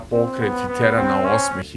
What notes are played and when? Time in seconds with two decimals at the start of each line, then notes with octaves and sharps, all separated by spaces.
0.13 C4
0.41 B3
0.68 B3
0.97 C4
1.25 C#4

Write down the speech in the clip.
pokret i tera na osmeh